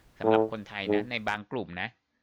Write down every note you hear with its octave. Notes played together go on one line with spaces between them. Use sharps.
A2
G#2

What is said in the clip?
สำหรับคนไทยนะ ในบางกลุ่มนะ